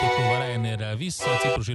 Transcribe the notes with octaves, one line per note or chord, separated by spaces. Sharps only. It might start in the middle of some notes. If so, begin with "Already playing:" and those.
Already playing: F#4 B4 F#5 A5
G4 B4 E5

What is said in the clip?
hét múlva Ryanairrel vissza, a ciprusi